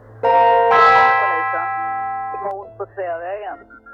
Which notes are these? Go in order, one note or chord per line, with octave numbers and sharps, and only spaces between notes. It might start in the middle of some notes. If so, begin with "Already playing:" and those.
A#4 C5 F5 A#5
G5 C6 E6 G#6 B6